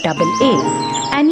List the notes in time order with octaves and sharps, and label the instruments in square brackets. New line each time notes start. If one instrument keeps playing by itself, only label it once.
[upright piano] A2 [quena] C6
[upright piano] A#2
C3
D#3
[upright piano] C#3 [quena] A#5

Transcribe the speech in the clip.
double A. And